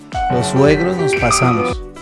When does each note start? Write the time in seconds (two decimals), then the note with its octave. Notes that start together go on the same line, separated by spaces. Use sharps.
0.14 F#5
0.29 F#1
0.56 G4
0.71 B6
0.99 G4
1.13 D7
1.31 D#6
1.42 F3
1.57 B3